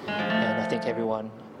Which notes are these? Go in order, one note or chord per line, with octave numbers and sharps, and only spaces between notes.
G#3
F3
A3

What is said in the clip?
and I think everyone